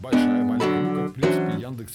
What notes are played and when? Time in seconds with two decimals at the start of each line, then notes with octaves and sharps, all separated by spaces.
0.13 G#3 B3 D4
0.60 D3 F#3 A4 B5
1.23 E3 F#3 C#4 D4 F#4 C5